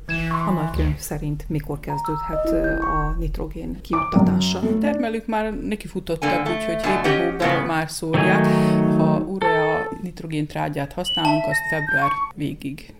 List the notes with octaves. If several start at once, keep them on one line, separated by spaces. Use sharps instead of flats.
E3 G#6 E7
C6 C#6
D2
A#5
E6
D#5
E4
G6
C#6
D6
F#2
A3
D4
G2 D3 A#3 G#5
A3
B2 D3 A3 D4 G#5
C#4 G4 D#5 F#5
A2 C#3 B3
D#3 F#3 A3 D#4 G#5
A4
F#7
E5 A5
A#6
G6
C#6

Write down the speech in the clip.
A nagykönyv szerint mikor kezdődhet a nitrogén kiuttatása? Termelők már nekifutottak, úgyhogy hébe-hóba már szórják. Ha urea nitrogén trágyát használunk, azt február végig